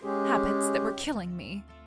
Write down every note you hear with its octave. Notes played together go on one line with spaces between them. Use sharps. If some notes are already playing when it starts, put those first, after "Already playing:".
G#3 C#4 G4 G#4